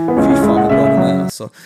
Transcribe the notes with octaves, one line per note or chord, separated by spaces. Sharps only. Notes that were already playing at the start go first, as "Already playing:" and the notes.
Already playing: E3
B3
C#2 C#4
C#4
G#3 E4
F#5
C#3 E5
E5
F#3